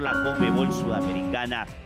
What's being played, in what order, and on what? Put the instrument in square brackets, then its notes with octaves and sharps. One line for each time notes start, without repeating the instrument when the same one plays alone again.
[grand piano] F6
C#4 F#6
F#3
F#3
C#4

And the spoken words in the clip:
la Conmebol Sudamericana.